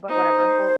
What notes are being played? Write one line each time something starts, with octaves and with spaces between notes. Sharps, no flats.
D#4 C5